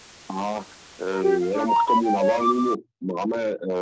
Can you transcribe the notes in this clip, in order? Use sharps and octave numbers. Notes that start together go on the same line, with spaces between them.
A#4
G4
F5
D4
A#5
B5
G5
C#5
D6
D6